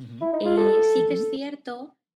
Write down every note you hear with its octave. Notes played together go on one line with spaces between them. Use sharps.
E4
D#4
F4
A4